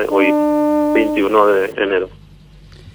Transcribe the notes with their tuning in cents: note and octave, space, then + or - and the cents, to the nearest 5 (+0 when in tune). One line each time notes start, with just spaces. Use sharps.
D4 +30